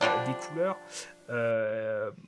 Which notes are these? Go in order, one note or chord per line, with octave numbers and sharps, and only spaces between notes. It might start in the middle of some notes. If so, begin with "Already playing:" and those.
D3 F3 G3 D4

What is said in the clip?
couleurs. Euh,